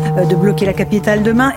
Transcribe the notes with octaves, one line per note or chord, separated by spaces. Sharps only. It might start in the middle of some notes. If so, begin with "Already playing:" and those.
Already playing: D#3
D3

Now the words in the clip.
euh, de bloquer la capitale demain.